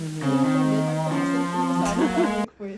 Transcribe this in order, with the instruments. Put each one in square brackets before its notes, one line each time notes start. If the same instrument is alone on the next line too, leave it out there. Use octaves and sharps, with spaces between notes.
[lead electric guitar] C#3 [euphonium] C4
[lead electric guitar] D#3
[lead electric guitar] F3 [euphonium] C#4
[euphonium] C4
[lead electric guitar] F#3 [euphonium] A#3
[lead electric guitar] G#3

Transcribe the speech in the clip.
Uhum. Vocês não estão vendo, mas eu tô mostrando pro Gustavo o tamanho que foi.